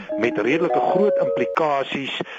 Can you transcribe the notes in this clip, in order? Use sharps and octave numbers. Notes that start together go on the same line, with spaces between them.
D#4 D#5
D#4
B4
F#4 D#5 F#5
C#5
C#5
A#4